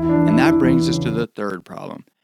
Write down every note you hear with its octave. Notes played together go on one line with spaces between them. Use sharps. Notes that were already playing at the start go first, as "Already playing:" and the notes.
Already playing: E2 E4
D4
E3
E4
E3
E4
E2
C#3